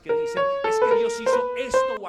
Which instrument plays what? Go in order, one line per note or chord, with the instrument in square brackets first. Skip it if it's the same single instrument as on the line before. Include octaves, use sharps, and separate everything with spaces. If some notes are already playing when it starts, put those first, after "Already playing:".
[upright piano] A#4
C#5
A4
B4
A#4
C5
B4
C5